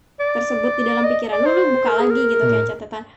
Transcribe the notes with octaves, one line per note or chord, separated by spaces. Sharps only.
D5
D#5
D5
C5
A#4
G#4
A#4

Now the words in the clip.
tersebut di dalam pikiran lu, lu buka lagi gitu kayak Hmm. catatan.